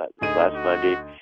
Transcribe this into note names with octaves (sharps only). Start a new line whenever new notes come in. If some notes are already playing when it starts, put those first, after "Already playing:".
D2 D#4 G#4 D#7
F#4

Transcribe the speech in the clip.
this last Monday,